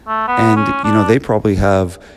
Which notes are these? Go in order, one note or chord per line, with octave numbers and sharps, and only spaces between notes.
A3
B3
C#4
D4